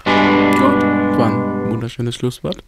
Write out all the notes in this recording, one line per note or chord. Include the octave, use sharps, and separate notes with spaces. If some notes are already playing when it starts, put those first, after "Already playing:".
G2 B2 G#3 D4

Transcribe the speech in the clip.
Gut. Das war ein wunderschönes Schlusswort.